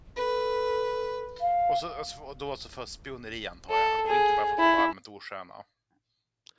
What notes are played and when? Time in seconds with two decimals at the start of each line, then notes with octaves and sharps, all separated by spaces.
0.16 A4 B4
1.40 F5
3.70 A4
4.06 G#4
4.59 E4